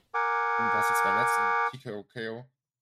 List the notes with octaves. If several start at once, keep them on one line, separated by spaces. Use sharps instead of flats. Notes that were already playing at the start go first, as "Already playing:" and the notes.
A#4 F#5 G#5 D6